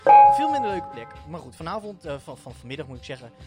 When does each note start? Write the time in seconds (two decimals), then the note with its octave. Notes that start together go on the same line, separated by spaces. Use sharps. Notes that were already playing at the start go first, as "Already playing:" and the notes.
0.07 C#5 G#5